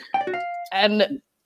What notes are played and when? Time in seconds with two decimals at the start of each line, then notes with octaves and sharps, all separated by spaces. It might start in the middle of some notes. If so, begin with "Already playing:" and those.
0.14 G5
0.21 D5
0.27 F#4
0.34 F5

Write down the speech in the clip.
And